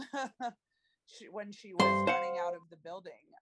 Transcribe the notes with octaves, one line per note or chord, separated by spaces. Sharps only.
G2 C5 C6
C5 F5 F#5